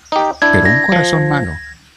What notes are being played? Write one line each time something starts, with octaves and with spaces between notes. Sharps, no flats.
D#4 G4
D4 E4 G#6
A#6
F3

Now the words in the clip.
Pero un corazón malo